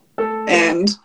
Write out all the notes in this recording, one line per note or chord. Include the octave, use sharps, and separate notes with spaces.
A3 A4
A3 B4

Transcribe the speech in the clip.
and